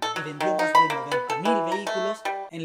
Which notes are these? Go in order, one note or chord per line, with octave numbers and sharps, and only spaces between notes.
A4
F#3
D#3
D#4
B5
A#3
B3
A4
E3
A#5
A3
G3